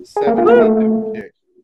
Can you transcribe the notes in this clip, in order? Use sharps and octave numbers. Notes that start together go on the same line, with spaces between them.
G#4
A#3
F4
A#3
A3